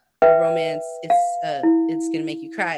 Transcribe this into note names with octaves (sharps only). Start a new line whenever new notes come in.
B4 E5 G5
F5
E4